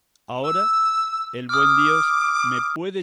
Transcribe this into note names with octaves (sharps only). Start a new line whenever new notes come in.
E6
D6 D#6 F6